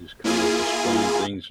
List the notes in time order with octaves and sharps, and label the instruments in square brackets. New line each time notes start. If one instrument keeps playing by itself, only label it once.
[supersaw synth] A#3 E4 F4 G#4 G#5